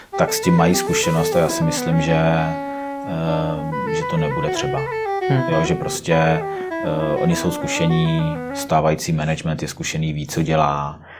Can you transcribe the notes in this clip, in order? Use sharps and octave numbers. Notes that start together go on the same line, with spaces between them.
G4
A4
B4
A4
G4
A4
B4
A4
G4
E4
D4
B3
C#4
C#4
C#4
C#4
D4
D4
C#4
B4
A4
B4
A4
B4
F#4
E4
F#4
A4
B4
A4
G4
F#4
E4
E4
F#4
G4
B4
A4
G4
F#4
E4
D4
E4
F#4
E4
D4
C#4
D4
F#4
E4
D4
B3
C#4